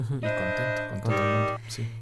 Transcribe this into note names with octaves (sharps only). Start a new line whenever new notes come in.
D4 E4 C5 D#5
D#3 G3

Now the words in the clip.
y contento con todo el mundo, sí.